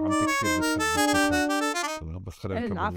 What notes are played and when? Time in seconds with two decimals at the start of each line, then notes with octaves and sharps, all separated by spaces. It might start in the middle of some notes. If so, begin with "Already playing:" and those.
Already playing: D#4
0.10 D5
0.27 C#5
0.44 D#4 C5
0.61 A#4
0.79 A4
0.96 D4 G#4
1.07 G#4
1.14 G4
1.32 F#4
1.49 G4
1.61 A4
1.74 F4
1.83 D4
1.87 D#4